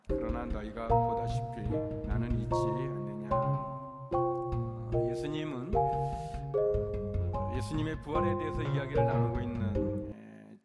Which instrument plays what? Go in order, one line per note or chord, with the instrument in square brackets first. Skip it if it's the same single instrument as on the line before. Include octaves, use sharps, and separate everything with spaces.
[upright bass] C#4 [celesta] D#4 G4 C5
[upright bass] C#4
C4
[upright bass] A#2 [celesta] A#4 F5 A#5
[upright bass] C3
A#2
[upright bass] G#2 [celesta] D#4 A#4 D#5
[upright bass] G#2
C3
A#2
A#2
[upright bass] C#3 [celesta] F4 C5 D#5 A#5 C#6
[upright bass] C3 [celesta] C#5 G5 C6
[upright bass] C#3
C3
[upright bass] C3 [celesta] F4 C5 G5 C#6
[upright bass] A#2
[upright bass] C3 [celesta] F4 A#4 D#5 G5
[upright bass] C#3 [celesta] G4 A#4 F5 G#5
[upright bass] C#3
D#3
C#3
[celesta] G#4 C5 D#5
[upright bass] G#2
G2
F2
[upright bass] G2 [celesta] C#5 G#5 C6
[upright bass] G#2
A#2
A#2
[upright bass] G2 [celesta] F4 C5 G5 C6
[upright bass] A#2
C#3
C3
[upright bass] A#2 [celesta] A#4 C#5 G#5
[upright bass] C3
A#2
G#2
G2
[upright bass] G2 [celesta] D#4 G4 C5